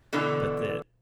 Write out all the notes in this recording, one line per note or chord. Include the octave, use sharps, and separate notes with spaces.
B2 D3 E3